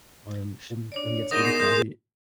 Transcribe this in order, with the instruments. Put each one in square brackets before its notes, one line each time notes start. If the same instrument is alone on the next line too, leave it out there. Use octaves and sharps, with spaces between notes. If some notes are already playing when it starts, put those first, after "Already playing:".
[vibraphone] D4 C#5 D5
[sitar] G#2 D#4 [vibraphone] B3 A#4 [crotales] D#6 A#6 E7
[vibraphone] A#4 [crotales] C7
[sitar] G#3 [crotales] D#6 G6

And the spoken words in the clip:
ähm, um, um jetzt eben quasi